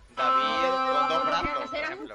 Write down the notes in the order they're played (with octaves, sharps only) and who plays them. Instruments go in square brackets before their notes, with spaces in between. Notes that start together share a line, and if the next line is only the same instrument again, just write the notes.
[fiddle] C4 D6 [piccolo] E6